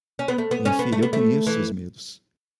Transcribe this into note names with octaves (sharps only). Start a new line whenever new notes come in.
C#4
B3
A3
B3
C#4
B3
A3
B3
A3
E3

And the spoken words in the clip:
minha filha, eu conheço seus medos.